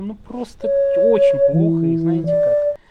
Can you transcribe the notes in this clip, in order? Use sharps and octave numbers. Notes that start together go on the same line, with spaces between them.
C#5
E3
D5